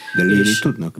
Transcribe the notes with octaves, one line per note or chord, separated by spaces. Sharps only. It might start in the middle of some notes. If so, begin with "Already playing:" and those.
A5
G#6
G6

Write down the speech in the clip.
De lőni és... tudnak?